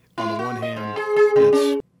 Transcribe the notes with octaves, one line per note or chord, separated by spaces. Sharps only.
E4
F#4
D#5
G#2
G#4
G#4
C3
C#4